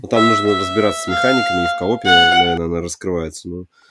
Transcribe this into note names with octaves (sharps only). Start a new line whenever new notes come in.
E5
E5
F5
F#5